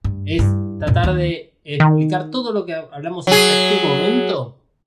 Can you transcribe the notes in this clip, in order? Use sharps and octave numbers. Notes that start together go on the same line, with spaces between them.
G2
G2 E4
F#2 A#2
D#2 D#3
D#3
F#3 G#4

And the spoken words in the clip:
es tratar de explicar todo lo que hablamos hasta este momento